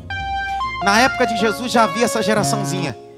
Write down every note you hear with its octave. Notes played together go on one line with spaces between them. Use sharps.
G5
C6
F5
C#5
C#3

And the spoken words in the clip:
Na época de Jesus já havia essa geraçãozinha,